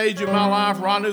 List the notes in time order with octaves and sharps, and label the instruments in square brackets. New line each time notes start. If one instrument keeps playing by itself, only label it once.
[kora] C#4
G3
C4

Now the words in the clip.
age of my life where I knew